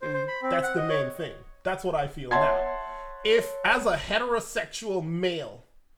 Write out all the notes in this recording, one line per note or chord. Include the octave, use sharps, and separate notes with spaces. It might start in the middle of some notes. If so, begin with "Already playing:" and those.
C5
C5
B5
C4
F#5
D#5
C#5
C#5 E5 F#5 A5 C6 G#6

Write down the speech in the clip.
Mm. That's the main thing. That's what I feel now. If, as a heterosexual male,